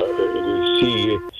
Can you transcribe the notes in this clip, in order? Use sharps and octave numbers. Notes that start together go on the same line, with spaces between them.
F4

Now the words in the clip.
eh, sigue